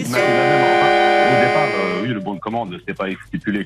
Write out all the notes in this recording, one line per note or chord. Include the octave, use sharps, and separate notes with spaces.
G#3 F4 D5 F#5 G5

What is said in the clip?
il m'a- question. il m'a même, enfin, au départ, euh, oui, le bon de commande, c'était pas stipulé